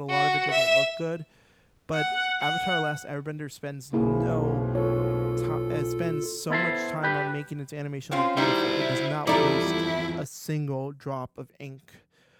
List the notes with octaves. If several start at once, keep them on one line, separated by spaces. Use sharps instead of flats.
F#4
E5
F#5
F#5
B1 F2 A#3 E4 G#4
F4 A4 C#5
B3 E4 A4 C5
D4 G4 B4
C4 C#4 F4
G3 D#4 E4 F#4 C5
E2 G2 F3 G3 D#4 E4 A4 D5